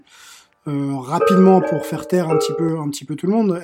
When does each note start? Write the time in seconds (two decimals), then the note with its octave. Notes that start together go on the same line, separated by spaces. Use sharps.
1.20 A4 A#4 C#5 G#5
1.60 D#4 C#5 D5 G#5
2.29 G#4 A#4 B4 G5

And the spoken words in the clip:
euh, rapidement pour faire taire un petit peu, un petit peu tout le monde.